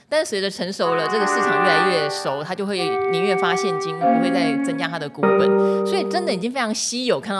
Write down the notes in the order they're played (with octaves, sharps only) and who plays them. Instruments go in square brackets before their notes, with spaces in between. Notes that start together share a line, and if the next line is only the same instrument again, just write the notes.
[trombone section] G#3 F#4
[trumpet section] D4 G4
[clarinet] G4 [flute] F#5
[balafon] A#3 C5 F5 [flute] C#4
[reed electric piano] G3 A#4 D#6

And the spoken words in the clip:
但是随着成熟了，这个市场越来越熟，它就会宁愿发现金，不会再增加它的股本。所以真的已经非常稀有看到。